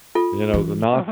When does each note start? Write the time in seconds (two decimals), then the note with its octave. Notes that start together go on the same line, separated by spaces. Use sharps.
0.15 F4 A4
0.54 E3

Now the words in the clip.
You know, the uh-huh.